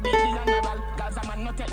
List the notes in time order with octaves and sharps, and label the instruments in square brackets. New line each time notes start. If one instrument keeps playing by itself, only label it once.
[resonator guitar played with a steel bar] B4
A4
A4